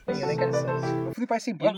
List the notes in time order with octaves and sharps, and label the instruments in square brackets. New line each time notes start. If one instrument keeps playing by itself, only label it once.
[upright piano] G3 B3
[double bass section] C3 E3 A3 [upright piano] F#4 A4
[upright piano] A4 C5
B4 D5
A4 C5
E4 G4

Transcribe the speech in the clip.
Nem eu nem quero saber. Eu fodi para 100 Eu paus.